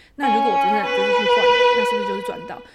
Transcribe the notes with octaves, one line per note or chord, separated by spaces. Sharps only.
C#4
B4